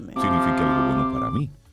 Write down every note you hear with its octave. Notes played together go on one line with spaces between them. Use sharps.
C3 F3 D6